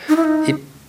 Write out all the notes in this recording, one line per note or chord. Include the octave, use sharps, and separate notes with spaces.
D#4
E4
D#4